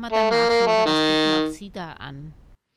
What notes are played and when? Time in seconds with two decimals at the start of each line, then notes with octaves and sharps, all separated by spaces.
0.12 A3
0.31 A#3
0.49 A#3
0.67 A3
0.85 D#3